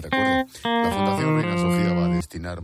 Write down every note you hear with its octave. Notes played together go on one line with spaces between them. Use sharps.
C4
A#3
G3
D#3
F3